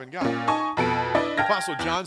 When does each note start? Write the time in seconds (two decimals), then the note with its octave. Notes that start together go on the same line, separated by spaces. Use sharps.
0.21 A#2 C#4
0.47 D#4 G#5 A5 C#6
0.77 F2 B2 A4 D7
1.15 D4 E4 B4 D5 D#5
1.37 G5 A5 F6 G#6 A#6
1.79 E2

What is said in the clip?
in God. The Apostle John